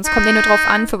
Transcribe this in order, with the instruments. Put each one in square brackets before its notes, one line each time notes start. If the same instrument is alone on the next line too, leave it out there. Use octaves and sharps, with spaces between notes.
[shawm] D#4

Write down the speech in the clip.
Es kommt ja nur darauf an, für